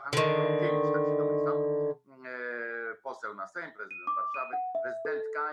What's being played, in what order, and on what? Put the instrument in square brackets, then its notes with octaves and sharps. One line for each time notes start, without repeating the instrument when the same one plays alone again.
[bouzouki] D3 D#3
[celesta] D#7
D6
D#7
F#5
E5
A4